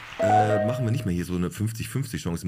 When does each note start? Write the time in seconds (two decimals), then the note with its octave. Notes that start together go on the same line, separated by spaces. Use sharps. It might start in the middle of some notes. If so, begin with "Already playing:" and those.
0.19 E5
0.29 F#5
0.39 C5
0.49 D#5